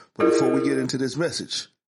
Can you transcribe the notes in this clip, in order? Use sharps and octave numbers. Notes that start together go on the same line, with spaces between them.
E4 F4 G#4 A#4 D#5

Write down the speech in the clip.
But before we get into this message,